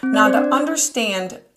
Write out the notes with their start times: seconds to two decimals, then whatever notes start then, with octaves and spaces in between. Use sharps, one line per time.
0.03 C4
0.14 D5
0.25 C5
0.36 D4